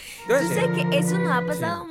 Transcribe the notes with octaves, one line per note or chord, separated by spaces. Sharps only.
D3 F3 A#4
B4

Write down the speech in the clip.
a Tú sabes que eso nos ha pasado Sí.